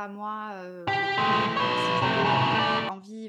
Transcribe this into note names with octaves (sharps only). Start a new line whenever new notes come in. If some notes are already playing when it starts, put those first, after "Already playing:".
G4
G#3 A3
B4 C#5
C3 A3
G#2 B2
A3 D5